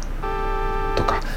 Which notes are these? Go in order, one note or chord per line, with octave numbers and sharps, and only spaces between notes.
G4 A4